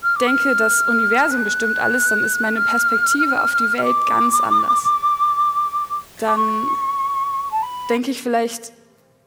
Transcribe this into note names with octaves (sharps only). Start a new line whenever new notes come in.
F6
D6
F6
F#6
F6
F6
D6
D6
C#6
A5
B5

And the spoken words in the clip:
denke, das Universum bestimmt alles, dann ist meine Perspektive auf die Welt ganz anders. Dann denke ich vielleicht,